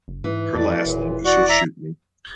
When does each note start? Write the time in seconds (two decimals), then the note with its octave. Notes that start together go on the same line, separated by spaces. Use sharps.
0.08 F#1
0.24 G#2 E3
0.55 F2 B2 A3 D5
0.85 E1 C#2 F#2 A#2
1.25 F#4 D5
1.49 E5 A#5